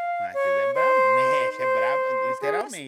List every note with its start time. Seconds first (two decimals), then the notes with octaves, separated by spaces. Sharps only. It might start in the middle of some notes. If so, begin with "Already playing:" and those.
Already playing: F5
0.34 C#5
0.75 C5
1.58 C5
2.41 G#4